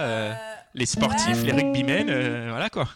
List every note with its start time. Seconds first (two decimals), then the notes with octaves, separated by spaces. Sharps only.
0.97 A3
1.27 A#2
1.52 C#4
1.99 D4